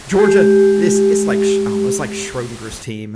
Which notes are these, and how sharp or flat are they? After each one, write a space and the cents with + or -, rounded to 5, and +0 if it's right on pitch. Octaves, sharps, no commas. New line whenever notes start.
G#3 +15 G4 +0